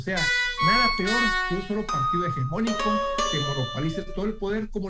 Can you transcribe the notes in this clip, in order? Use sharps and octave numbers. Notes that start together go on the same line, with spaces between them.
B4
C#6
F#4
D#6
D#5
C#5
D5